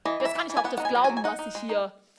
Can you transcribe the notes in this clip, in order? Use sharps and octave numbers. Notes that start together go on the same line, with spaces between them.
E3 D#5
E3
E5
E3
E3
G#5
B3 F#5
D#4 F#5
G#5
F#3
G#5
F#3
G#5
D#4 F#5
D#4
G#3
D#4